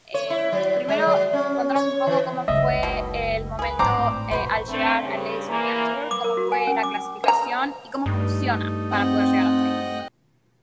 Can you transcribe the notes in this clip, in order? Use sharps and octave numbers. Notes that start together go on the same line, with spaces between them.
C#5
E4
F#3
G#3
F#3
C#4
C#5
E3
F#1 C#2 D#5 E5
B2 D#3
G#4 B4
G#1 A2 C4 D4 C5 A#5 D6
B1 E2 F#4 B4 C5
A3 C4 D4
G2 C#3
E3 A#3
D6
A#4
F#4
G#5
C#4
D6
C5 A#5
G2 A3 D#4
C4 D#5 F#5 G5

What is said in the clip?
Em, primero, contanos un poco cómo fue el momento eh, al llegar al Ladies European Tour, cómo fue la clasificación y cómo funciona para poder llegar hasta ahí.